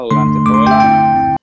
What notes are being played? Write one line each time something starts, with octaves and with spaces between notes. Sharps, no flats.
D3 A3 D4 C6
D3 A3 D4 D6
C6
G5
E5
D3 C4 E4 G5
D3 C4 E4